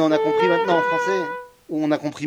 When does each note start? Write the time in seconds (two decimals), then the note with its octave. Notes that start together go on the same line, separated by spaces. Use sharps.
0.11 A4
0.39 A#4
0.68 B4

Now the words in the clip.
on a compris maintenant en français ou on a compris